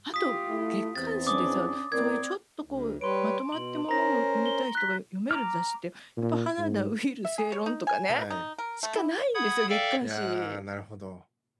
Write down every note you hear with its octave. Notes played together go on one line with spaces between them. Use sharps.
F4 G4 D#6 B6
A3 E4
E2 C4 A6
C#4 D4 D6 D#6
A2 C4 A#4 D5 G#6
D2
G3 B4 C#5 C6 D7
B2 F#7
C#4 A#4 C5 A#5 A#6
G7
F#6 B6
A#5 D6 F6
A#2
G#2
E5
G#4
C#5
D#4
G#5
B2
D#4
A#4
A3
E4
F#5 B5 D#6 G#6
A4 D5 E5 F5 G5
F#6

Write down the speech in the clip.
あと月刊誌でさそういうちょっとこうまとまってものも読みたい人が読める雑誌ってやっぱ花田ウィル正論とかね、はいしかないんですよ月い刊誌。なるほど。